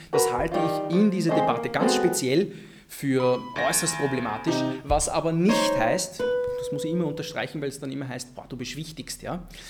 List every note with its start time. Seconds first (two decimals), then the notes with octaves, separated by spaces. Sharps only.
0.13 F#4 A#4 B4
0.52 D#3 G3 D#4 F4
0.93 F3
1.29 G#3 C4 A4 C5 D#5
1.47 A#3
1.80 G#3 B3 C4 F#4 A4
3.20 B5
3.56 D2 A#6
4.48 C3 D#4
5.48 D#4 C5 C#5
6.19 B4